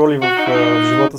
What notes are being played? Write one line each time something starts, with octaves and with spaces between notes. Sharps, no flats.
F#4
D#4
E4
D#4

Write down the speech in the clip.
роли в, в живота